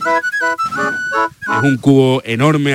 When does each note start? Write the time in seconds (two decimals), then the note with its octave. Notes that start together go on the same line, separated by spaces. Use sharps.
0.01 E6
0.05 E4 B4 E5 F#6
0.15 G#6
0.23 F#6
0.32 G#6
0.41 E4 B4 E5 F#6
0.58 E6
0.71 E6
0.76 C#4 G#4 D5 F#6
1.12 E4 A4 C#5
1.42 G#6
1.46 G#3 C#4 E4 A4 F#6